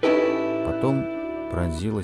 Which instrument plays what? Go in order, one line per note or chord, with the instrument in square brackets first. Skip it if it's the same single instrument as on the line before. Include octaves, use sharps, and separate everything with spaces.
[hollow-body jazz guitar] C#4 D#4 E4 G4 A4 B4